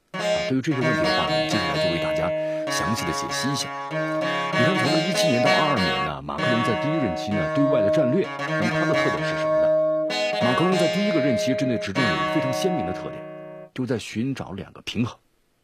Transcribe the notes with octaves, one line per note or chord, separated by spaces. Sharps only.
F#3
F3 G#3
C#3
D#3
F#3 A#3
D#3
C#3 F3
D#3
C#3
C#3
C#3
C#3
D#3
C#3 F3
D#3 F#3
F#3
F3 G#3
G#3 B3
F#3 A#3
F#3 A#3
D#3 F#3
D#3
C#3
C#3
D#3
F3
D#3
C#3
D#3
G#3 B3
G#3
F#3 A#3
F3 G#3
D#3 F#3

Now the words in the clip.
啊，对于这些问题的话呢，我们接下来就为大家详细的解析一下。你看，从这个一七年到二二年呢，马克龙在第一任期呢对外的战略，那么它的特点是什么呢？马克龙在第一个任期之内执政有一个非常鲜明的特点，就在寻找两个平衡，